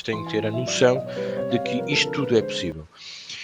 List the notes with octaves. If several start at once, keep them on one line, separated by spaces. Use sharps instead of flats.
E3 C6
G#5
A2
F#3 E5
D5
F#3
D5
B2 D#5
C#5
G3 B4
C5
C3 C#5
F5
C3
B4
F3 A#4
A4
D3
A#4
G#3 B4
G#3 C5